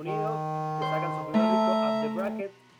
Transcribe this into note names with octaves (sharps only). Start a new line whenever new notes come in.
D#3
C5
A3 E5 A#5